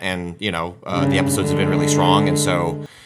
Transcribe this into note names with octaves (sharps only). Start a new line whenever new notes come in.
G2 C#3
D3 G#3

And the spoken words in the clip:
And you know, uh, the episodes have been really strong, and so